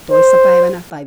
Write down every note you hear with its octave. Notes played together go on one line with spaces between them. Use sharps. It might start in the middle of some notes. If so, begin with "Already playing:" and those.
C5